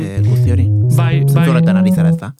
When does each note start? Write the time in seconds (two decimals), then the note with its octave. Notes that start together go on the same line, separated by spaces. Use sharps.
0.17 G#2
0.28 B2
0.46 F#2
0.65 G#2
0.83 B2
1.12 C#3
1.40 E3
1.68 F#3
1.97 E3